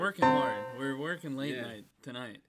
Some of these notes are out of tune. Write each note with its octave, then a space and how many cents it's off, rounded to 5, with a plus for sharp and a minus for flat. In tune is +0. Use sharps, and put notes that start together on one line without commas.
C4 -10 A5 +45